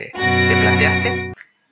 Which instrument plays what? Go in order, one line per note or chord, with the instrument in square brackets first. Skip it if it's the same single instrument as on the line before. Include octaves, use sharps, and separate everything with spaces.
[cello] F#2 B2 [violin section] F#4 A#6 D7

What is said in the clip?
te planteaste.